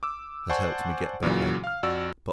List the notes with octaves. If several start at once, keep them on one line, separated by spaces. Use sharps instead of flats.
D6 E6
C5 D5 F#5 G#5 A5 C#6
A#2 C#3 E3 F#3
F5 F6
F2 F#4 D5 E6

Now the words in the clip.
has helped me get better, but